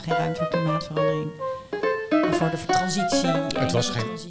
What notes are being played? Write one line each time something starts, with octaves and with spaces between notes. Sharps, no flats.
B4 F5
D#5
C5
D5
A#4 C#5
C5
G#4
A4 C5
D#4 E5
F#4
F4
E4 F5
F#4 F#5
F5
C#4
C4 E5
C#4
C4 D#5
B3
D5
A3